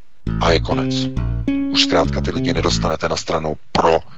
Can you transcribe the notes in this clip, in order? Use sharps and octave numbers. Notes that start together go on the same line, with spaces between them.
A1
A#1
C3
A#1
C#4
C#2
C3
G#1
A1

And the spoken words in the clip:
A je konec. Už zkrátka ty lidi nedostanete na stranu pro